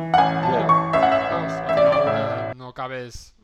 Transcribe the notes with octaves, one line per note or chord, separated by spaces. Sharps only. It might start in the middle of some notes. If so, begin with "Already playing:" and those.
Already playing: E3
F#5
A1 G#5
A5
E3
C#6
A1 E5
F#5
E5
A1
A1 E5
D5
D5
A2 E5